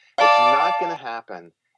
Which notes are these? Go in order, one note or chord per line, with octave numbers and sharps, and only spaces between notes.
D5 F5 A5 D6